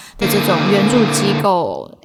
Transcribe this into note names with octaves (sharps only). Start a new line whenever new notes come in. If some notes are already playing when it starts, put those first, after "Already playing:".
D3 A#3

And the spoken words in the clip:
的这种援助机构。